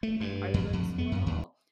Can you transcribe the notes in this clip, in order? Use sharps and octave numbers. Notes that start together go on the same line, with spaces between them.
A3
G2
F2
F2
B3
F#2
D#2